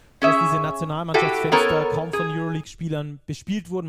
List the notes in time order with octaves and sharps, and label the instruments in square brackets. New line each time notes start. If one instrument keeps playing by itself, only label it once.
[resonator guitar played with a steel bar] C#4 G#4 E5
E4 F#4 G4 A4
B3 A4 A#4 C#5
G#4